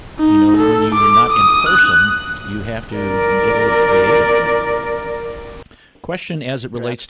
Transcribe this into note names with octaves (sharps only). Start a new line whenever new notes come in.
D#4
A4
D6
D#6
F#6
A#4 D5